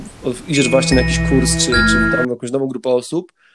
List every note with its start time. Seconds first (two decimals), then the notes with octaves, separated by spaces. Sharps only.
0.54 E3 C#7 D#7
0.92 B1 A#6
1.72 F#1 A3 F6 G#6 A#6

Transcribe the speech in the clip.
idziesz właśnie na jakiś kurs, czy, czy tam jakąś nową grupę osób